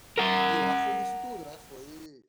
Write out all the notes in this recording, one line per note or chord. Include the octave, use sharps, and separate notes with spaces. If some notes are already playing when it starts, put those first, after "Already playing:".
A#4 F#5